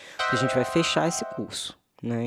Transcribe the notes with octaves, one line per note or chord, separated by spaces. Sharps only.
C5 D#5 E5 F#5 G5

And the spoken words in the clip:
porque a gente vai fechar esse curso, né?